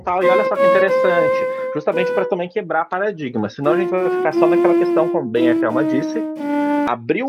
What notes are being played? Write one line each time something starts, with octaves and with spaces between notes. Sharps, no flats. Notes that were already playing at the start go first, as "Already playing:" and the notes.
C5
C#5
C5
B4
F4
F#4
F4
E4
D#4
D4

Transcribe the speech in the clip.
tal, e olha só que interessante, justamente para também quebrar paradigma, senão a gente vai ficar só naquela questão, como bem a Kelma disse, abriu